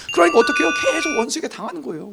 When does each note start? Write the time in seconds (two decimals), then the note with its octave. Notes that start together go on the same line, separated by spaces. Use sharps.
0.09 F7
0.25 D6
0.41 F#6
0.56 D#7
1.02 D7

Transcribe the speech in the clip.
그러니까 어떻게 해요? 계속 원수에게 당하는 거예요.